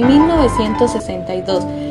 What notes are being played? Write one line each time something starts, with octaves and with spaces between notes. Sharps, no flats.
G1 G2 D3 F3 G5
A5
B5
C6
B5
A5